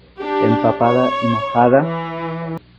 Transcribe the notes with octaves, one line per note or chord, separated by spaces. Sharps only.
D4 G4
C#5
E3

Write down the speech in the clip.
empapada y mojada,